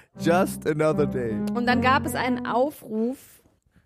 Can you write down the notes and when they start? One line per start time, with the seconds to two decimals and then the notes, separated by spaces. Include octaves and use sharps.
0.16 C#2 C3 G3
0.92 D2 C3 G3
1.29 G#3
1.67 F#2 C#3 A#3
2.04 B3